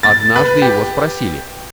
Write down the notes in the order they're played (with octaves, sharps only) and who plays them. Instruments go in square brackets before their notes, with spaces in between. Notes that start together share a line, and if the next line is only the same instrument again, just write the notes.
[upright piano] A6
B4
G4